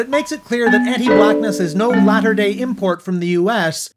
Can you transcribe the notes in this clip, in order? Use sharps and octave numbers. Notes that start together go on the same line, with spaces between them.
B5
B3
D4 A4 C5 D5
G3 C4